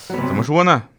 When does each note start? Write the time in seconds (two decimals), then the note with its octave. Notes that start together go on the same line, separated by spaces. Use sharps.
0.10 F#3
0.14 B3
0.18 C3